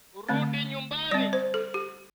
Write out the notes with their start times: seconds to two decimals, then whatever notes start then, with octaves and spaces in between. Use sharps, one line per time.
0.29 D3 A3 C4
1.11 G3 C4 D5
1.33 C5
1.54 A4
1.74 G4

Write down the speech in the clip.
rudi nyumbani.